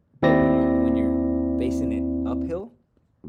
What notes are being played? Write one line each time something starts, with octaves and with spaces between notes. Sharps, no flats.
D#2 C4 E4 D5 A#6